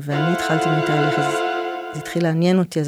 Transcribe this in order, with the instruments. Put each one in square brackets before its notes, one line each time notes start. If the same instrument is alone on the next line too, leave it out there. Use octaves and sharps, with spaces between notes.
[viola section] E4 F4 A4 C5 F5 F#5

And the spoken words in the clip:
ואני התחלתי מן תהליך אז זה התחיל לעניין אותי אז